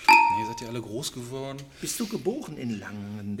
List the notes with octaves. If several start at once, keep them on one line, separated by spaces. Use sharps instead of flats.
A5 A#5 D#7